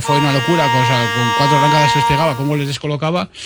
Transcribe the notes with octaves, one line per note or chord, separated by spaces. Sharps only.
A#3 A#5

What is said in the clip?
fue una locura, o sea, con cuatro arrancadas que les pegaba, cómo les descolocaba.